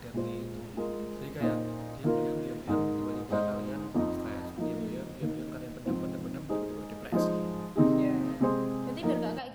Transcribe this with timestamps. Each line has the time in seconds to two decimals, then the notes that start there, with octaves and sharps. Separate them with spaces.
0.13 A#2 G#3 F4 C5
0.77 G#3 F4 A#4
1.40 A#2 A#3 D#4 C5
2.04 D#3 A#3 F4 A#4
2.67 G#2 G#3 D#4 A#4
3.30 G#2 G#3 D#4 C5
3.94 F2 F3 C4 D#4
4.57 F3 A#3 D#4 A#4
5.21 D#3 A#3 D#4
5.85 G#2 F3 C4 D#4 C5
6.49 G#3 D#4 G#4 C5
7.12 F3 G#3 D#4 C5
7.76 C3 D#3 C4 D#4 G#4
8.40 C3 G#3 C4 G#4 C5
9.03 F3 A#3 D#4 A#4